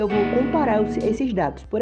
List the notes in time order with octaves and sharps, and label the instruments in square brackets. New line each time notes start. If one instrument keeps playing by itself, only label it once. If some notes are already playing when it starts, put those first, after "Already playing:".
[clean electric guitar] A#2 D#3 G#3 B3 F#4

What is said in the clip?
eu vou comparar esses dados. Por